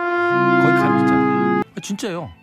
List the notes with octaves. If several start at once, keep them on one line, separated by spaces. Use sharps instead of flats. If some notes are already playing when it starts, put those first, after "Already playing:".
Already playing: F4
C#3 G3 C4 E4
A#2 G3 C4 E4 G#4
G3 A#3 F4